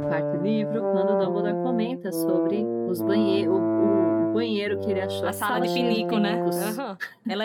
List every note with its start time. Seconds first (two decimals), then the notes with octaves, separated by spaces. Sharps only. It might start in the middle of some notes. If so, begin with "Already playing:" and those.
Already playing: D3
0.36 D3
0.78 G3
1.22 F3
2.08 E3
2.51 A#2
2.95 A2
3.37 A2
4.67 G2
5.53 F3
5.96 F3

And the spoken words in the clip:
quarto livro, quando o Dumbledore comenta sobre os banheiros, o, o- banheiro que ele achou. A sala, de cheia pinico, né? pinicos. Aham. Ela